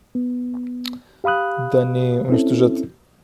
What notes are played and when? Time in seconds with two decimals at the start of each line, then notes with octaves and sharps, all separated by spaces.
0.15 B3
1.24 G4 F5 B5 D#6 F#6
2.30 C4 C#4 E4 A4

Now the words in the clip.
да ни унищожат.